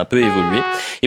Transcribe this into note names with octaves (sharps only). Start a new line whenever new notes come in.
G#4
F#4